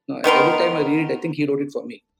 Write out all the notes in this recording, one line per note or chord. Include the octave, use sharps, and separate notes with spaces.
D#3 B3 A#4 C6